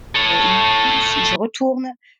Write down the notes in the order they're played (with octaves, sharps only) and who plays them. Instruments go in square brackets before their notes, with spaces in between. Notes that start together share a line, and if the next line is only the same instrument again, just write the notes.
[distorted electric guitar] A4 C#5